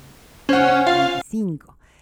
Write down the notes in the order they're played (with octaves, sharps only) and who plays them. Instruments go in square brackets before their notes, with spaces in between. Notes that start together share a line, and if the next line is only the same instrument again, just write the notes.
[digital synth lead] C#4 [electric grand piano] C5 F#5
[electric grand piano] F4 [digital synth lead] F5